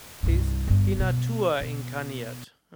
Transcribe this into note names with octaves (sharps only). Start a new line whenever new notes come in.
C2 G2
G1 G2
B2
B2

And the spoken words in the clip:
sie ist die Natur inkarniert,